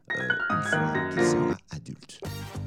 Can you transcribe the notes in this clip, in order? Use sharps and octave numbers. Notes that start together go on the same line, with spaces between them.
A#6
G#6
F#6
F6
G#2 D#6
G#6
D#3 A#3 F#6
F#2 A#6
D3 F3 A#3 F4 A#6